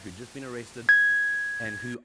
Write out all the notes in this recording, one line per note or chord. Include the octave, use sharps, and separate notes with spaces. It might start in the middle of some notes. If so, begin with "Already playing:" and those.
G#6